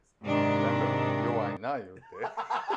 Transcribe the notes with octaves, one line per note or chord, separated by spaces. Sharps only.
G#2 C3 D#3 D4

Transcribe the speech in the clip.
うん、なんか弱いな言うて。